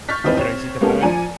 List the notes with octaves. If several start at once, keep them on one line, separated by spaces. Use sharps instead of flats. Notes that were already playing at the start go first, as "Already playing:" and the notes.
C#6 F6 G6 A6 B6
G#1 D#2 E3 C4 D#4 B4
C4 C#5 E7
G#3 A#3 B3 C#4 G4 A4
F3 D5 G#5 A#5 C#7